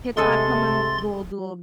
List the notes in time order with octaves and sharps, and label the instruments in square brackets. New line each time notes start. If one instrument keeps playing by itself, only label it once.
[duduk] C3 [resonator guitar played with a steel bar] G#3 A4 G#5 [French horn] A3 [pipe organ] C6 A6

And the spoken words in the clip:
Peter Pan'ın doğduğu